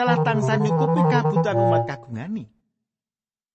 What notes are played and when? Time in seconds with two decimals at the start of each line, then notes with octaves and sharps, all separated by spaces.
0.07 E3
0.16 D#3
0.24 D3
0.33 C#3
0.41 C3
0.50 C#3
0.59 D3
0.69 E3
0.77 D#3
0.87 E3
0.96 F3
1.04 D#3
1.13 D3
1.24 D#3
1.36 E3
1.48 A#2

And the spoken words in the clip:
Allah tangsa nyukupi kabutuhan umat kagungani.